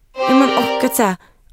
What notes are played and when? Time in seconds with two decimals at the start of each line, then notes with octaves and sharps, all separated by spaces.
0.17 C4 G4 C5
0.48 A#4 D5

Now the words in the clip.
Ja men och att säga,